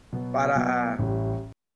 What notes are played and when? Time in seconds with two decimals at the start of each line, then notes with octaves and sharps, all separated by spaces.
0.13 B2 F#3 B3
0.55 B2 F#3 B3
0.99 A1 A2 G3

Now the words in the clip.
para,